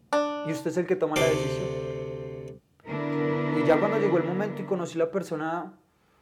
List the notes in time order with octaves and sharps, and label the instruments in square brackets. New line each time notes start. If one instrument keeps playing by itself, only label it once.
[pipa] D4
[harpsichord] D2 C3 A3 C5 C6 D6
[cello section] D3 B3 D4 E4 A#4 B4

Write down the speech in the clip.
y usted es el que toma la decisión. Sí. Y ya cuando llegó el momento y conocí la persona